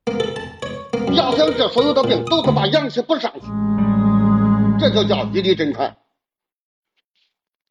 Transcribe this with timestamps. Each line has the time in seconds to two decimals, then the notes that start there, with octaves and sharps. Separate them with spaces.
0.07 A#3
0.20 A4
0.36 A5
0.62 C#5
0.93 A#3
1.08 F#2
1.32 A#4
1.48 A#4
1.78 A#4
2.04 A#2
2.27 D#6
2.44 D2
3.41 A1 G#3
3.78 G3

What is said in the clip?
要想治所有的病，都是把阳气补上去，这就叫医理真传。